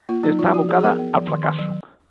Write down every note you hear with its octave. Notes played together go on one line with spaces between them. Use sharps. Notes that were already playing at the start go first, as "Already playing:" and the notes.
A#3 F4
F#3 D#4
F3 F4
F3 F#4
F3 G#4
G#4
B3 A#4
B3
F3
D#3
D#3
F#3